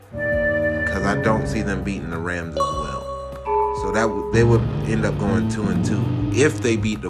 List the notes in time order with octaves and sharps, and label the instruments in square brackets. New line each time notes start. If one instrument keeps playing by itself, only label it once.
[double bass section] D#2 [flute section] D5
[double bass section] C2 C#3 G3
[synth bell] C#5 C#6
[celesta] G#4 A5 B5
[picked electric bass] C#2 A#2 F#3 G#3
G#1 D2
A2 A3
G2 F3 A#3
G2 B2 D4
G#2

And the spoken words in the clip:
because I don't see them beating the Rams as well. So that would they would end up going two and two if they beat the